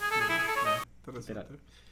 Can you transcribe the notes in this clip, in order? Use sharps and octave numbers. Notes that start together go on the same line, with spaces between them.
G#4
A4
G#4
E4
G#4
A4
C#5
D#5